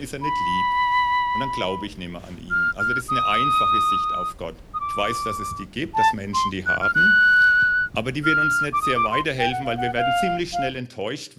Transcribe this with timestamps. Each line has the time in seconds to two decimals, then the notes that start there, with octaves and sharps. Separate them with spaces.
0.22 B5
2.51 F6
2.79 F6
3.08 D#6
4.74 D#6
4.80 D6
5.94 A5
6.34 C6
6.66 F#6
6.81 F6
6.95 F#6
8.24 F6
8.73 D6
8.82 D#6
8.96 D6
9.11 C6
9.39 G5
9.52 F#5
9.64 F5
9.77 F#5
9.96 F5
10.53 F5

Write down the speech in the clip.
ist er nicht lieb. Und dann glaube ich nicht mehr an ihn. Also das ist eine einfache Sicht auf Gott. Ich weiß, dass es die gibt, dass Menschen die haben. Aber die wird uns nicht sehr weiterhelfen, weil wir werden ziemlich schnell enttäuscht